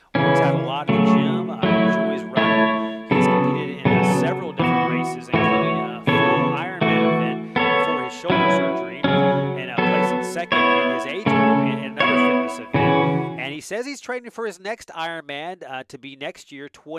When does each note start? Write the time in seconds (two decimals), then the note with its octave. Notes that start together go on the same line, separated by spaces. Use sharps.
0.15 C#3 E3 C#4
0.89 C#3 F#3 A3
1.63 F#3 A3 E4
2.37 A3 E4 C#5
3.11 C#3 F#3 B3 A4
3.85 C#3 F#3 B3 A4
4.59 E3 B3 F#4
5.34 E3 A3 F#4 C#5
6.07 C#3 E3 B3 A4 C#5
6.81 E3 A3 F#4
7.56 B3 A4 C#5
8.30 F#3 C#4 E4 B4
9.04 C#3 F#3 C#4
9.78 F#3 B3 A4
10.52 B3 E4 C#5
11.26 C#3 A3 C#4 A4
12.00 B3 E4 C#5
12.74 C#3 E3 C#4 F#4